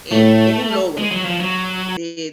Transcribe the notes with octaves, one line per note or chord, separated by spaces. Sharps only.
A2 A3
G#3
F#3
F3
F#3